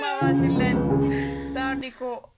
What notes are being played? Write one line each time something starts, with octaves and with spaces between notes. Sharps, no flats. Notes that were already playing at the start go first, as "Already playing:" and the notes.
C#3 F4
F2
C#2
C#2
C#3 G#4